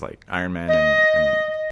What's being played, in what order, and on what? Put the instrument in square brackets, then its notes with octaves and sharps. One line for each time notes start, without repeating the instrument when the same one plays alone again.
[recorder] D#5